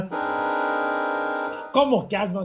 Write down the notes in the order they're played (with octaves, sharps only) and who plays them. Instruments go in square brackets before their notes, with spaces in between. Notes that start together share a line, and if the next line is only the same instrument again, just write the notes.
[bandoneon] C4 D4 D#4 G#4 A#4 B4